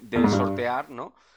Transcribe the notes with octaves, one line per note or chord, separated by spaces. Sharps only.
E2
G#2
G2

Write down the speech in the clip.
de sortear, ¿no?